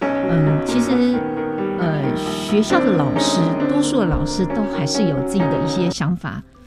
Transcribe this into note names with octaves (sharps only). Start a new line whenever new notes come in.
B1 C#4
F#3
B1
A#2
B3
D#3
D#3
G3
A#1
D#3
A#1
A#1
D#2 C4 D4
D#2
G#3 C#4 D#4
D#2
D3 C4 D4
A#3
A#3 C4
A#3
F#3 C#4
D#3
F#3 C#4
F#3
D2 C#4 D#4
E1